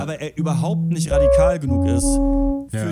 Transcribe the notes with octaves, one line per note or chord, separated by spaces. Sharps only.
E3
B1 C#5
F2 C#4
E1 C#4